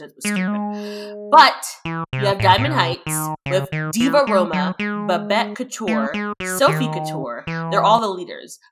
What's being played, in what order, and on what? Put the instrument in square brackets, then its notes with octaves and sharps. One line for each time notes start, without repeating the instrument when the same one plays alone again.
[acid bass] G#3
F#3
G#3
E3
C3
A2
A2
C3
D#3
C#3
D#3
E3
G#3
F#3
G#3
A3
G#3
F#3
D#3
E3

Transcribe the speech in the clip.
It was stupid. But you have Diamond Heights with Diva Roma, Babette Couture, Sophie Couture. They're all the leaders.